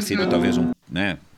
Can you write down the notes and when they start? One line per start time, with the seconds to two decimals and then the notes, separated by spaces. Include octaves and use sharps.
0.18 F#3
0.26 B2 F3 G#3 B3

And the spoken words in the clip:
sido talvez um, né,